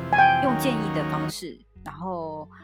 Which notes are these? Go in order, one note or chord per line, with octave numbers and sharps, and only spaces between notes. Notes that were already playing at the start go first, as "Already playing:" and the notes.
Already playing: F2 C3 E3
G#5
G5
D#2 D#3 F#3 A#3 C#4